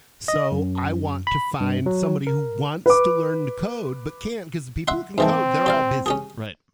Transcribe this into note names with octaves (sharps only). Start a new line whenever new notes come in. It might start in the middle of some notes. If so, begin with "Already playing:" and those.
D#5
F#2
B5
G2
F#3
A#4
B4 D6
E5 F#5 C6
G#2 E3 A3 C4
G4 D5 F5
C#4 G4 G#4